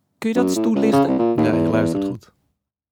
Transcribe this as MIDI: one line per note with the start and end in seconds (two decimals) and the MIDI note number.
0.36 0.52 42
0.55 0.68 45
0.75 0.88 37
0.92 1.02 49
1.08 1.19 36
1.19 1.32 46
1.37 1.49 39
1.52 1.72 40
1.72 1.92 40
1.94 2.09 43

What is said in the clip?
Kun je dat eens toelichten? Ja, je luistert goed.